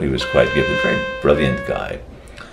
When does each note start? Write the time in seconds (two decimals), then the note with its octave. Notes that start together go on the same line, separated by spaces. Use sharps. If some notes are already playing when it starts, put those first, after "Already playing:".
0.18 C5
1.32 C#5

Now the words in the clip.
He was quite gifted, very brilliant guy.